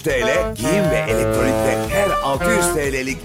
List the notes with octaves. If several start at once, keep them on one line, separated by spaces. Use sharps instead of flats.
A3
D#3
A2
D5
F3